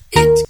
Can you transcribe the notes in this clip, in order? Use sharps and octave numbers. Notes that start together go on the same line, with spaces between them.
D#2 A#4